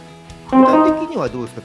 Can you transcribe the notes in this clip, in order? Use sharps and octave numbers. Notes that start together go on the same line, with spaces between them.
C4
C5
D#4